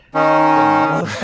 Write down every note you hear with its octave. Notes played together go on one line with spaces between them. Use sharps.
D#3 C#4 D#4